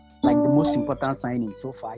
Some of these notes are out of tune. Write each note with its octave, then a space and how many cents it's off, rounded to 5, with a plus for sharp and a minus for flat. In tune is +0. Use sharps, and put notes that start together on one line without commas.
D4 +0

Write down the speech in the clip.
like the most important signing so far.